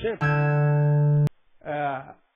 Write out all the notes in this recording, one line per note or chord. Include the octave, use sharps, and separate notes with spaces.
D3 F#5 E6 G6 G#6